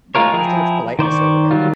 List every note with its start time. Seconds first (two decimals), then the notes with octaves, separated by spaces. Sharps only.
0.15 G#3 A3 F4 A#4 C#5
0.33 F3 E4 G#4 G5 A#5
0.99 D#3 C5 D5 C#6
1.51 D#3 F#3 G3 F4